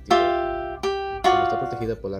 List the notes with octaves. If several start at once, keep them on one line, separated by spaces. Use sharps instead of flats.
F4 G4 E5
G4
F4 F#4 D5 F5